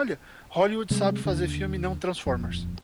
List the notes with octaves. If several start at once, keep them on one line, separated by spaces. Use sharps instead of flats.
C3 G3 G#3
D#2 D3
D#1 F2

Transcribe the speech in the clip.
Olha, Hollywood sabe fazer filme não Transformers.